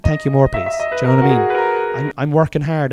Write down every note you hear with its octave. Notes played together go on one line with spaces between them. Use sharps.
D#5
E5
E5
D#5
B4
A#4
F#4
G#4
B4
A#4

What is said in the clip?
Thank you more, please. Do you know what I mean? I'm I'm working hard.